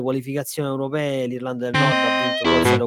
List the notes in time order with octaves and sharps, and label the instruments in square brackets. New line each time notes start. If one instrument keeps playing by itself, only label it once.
[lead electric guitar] D3 [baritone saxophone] C4
[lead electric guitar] D#5
[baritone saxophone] E2 [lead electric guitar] E4
[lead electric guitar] G#2 [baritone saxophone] B2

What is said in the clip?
qualificazioni europee. L'Irlanda del Nord ha vinto 2-0